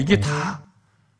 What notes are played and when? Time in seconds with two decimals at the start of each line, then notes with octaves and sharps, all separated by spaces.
0.08 A3
0.14 G#2
0.19 G2
0.25 D3